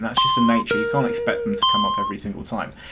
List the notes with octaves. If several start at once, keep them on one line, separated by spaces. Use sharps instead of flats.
C6
A#4
C6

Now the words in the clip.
That's just the nature. You can't expect them to come off every single time.